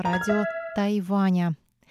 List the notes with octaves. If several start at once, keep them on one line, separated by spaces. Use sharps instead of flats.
A#5
G#6
F6
E5